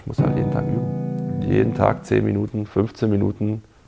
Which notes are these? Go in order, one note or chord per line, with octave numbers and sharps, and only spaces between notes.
C#3 E3 G3 B3 D#4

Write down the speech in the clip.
ich muss halt jeden Tag üben. Jeden Tag 10 Minuten, 15 Minuten